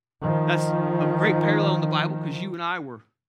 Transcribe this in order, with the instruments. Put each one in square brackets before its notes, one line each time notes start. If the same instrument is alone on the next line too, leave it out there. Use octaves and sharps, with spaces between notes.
[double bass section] D#3 F3